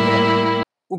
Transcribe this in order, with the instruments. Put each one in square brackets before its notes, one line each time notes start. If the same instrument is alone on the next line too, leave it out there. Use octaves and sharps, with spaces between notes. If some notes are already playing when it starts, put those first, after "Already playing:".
Already playing: [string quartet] A2 G3 A#3 E4